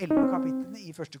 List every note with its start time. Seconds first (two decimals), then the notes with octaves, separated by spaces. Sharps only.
0.11 D#4
0.17 C#4
0.23 C4